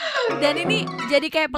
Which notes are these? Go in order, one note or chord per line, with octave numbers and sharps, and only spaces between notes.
C#5 E5 F6 A#6
C#3 A#4 C#5 F5 D#6 E7
C#5 E5 F5 C#6 D6 A6
E3 F#3 C4
C#6 B6
B5 E6 F#6 A#6 B6 C#7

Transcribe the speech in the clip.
Dan ini jadi kayak Hmm.